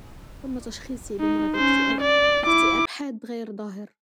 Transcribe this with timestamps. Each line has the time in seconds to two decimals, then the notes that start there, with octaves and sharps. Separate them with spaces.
1.20 D#4
1.56 C#4 C5
2.01 D5
2.45 E4 D6